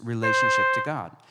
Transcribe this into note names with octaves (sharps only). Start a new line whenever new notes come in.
C5